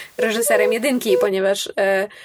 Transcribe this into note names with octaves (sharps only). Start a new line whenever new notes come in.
B4
A#4
D5
B4
B4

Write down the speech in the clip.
reżyserem jedynki, ponieważ e,